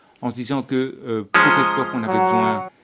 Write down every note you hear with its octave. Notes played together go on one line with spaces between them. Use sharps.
F3 G#3 C#4 A#5 C6 D#6
F#3 F#5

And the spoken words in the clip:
en se disant que pour Red Corp, on avait besoin